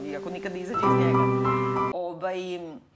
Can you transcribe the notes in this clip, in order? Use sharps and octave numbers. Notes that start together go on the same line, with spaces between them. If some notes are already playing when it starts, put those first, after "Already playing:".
Already playing: G3
E6
B2 G3 C4 B5 D6
B5 D6
C6 E6
B5 D6